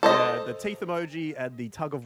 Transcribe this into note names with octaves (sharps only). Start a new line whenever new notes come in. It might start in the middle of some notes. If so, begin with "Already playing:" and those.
A4 C5 D#5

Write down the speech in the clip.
yeah the teeth emoji and the tug of